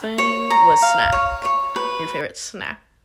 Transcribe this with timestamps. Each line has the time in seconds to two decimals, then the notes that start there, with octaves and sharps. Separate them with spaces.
0.18 C#5
0.50 A#5
0.82 F5
1.12 C#5
1.45 C#5
1.76 B4